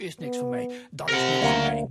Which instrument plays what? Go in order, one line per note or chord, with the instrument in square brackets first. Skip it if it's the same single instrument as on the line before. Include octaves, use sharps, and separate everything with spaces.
[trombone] B3
[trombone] C3 [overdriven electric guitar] A#4 F#5
[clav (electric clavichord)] D2 A#3